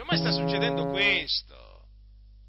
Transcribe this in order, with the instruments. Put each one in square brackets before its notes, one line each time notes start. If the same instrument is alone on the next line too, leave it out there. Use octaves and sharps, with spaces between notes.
[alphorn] C#3 [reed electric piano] E3